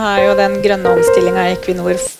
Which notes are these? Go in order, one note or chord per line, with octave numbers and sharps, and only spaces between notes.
C5
A#4
A#4
C5
C5
C5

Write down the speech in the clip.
har jo den grønne omstillinga i Equinor